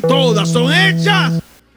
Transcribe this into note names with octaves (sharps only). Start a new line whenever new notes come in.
E3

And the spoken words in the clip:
todas son hechas